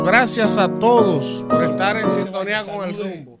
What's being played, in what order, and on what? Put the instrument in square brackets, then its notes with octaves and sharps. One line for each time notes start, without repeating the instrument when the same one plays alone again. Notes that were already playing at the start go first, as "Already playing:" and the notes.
Already playing: [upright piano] D#3 F#3 A#3 C#5 C#6
D#3 F#3 A#3
B2 G#3 B3 D5 D6
B2 G#3 B3 D#5 D#6
C#3 F#3 A#3 D5 D6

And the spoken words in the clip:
Gracias a todos por Sol, estar en sintonía vaya, con el rumbo.